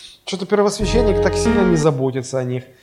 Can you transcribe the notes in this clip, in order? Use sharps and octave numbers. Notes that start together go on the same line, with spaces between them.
F1 F3 D#4 G#4
A#3 A#4